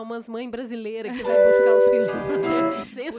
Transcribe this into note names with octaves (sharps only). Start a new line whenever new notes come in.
G3 B4 A5
G#3 B3 G4
C#3 F#3 A#3 E4